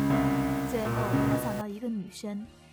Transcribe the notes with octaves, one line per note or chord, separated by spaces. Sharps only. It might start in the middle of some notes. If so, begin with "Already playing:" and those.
Already playing: C#2 C#3
C2 C3
A#2
B2
C#2 C#3
B2